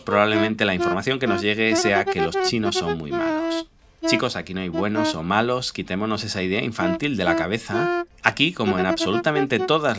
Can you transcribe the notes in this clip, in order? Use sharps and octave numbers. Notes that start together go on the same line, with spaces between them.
A#4
E4
F4
F4
E4
F#4
F4
F#4
G4
G4
G4
F#4
F4
F#4
G#4
F4
E4
D#4
E4
E4
E4
D#4
E4
E4
F4
F#4
F#4
E4
E4
F4
G4
F#4